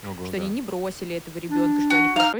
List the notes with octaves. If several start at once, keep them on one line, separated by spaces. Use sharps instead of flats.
D4
F#4
D#4 F5 F6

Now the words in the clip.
Ого, что да. они не бросили этого ребенка, что они хорошо